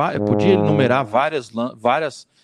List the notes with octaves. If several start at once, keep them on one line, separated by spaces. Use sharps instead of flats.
G#2